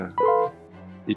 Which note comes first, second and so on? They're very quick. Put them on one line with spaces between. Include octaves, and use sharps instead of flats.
B5 B4 A4 C6 F5